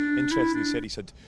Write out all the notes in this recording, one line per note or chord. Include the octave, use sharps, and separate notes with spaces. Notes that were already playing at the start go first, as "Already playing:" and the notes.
Already playing: D4
E4
D4